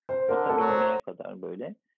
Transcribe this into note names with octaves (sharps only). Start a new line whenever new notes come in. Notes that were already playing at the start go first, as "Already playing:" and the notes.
C5
D3 A#4
A4
F#3
C5